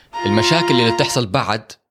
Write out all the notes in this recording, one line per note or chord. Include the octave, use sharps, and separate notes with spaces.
F4 A#5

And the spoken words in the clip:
المشاكل اللي تحصل بعد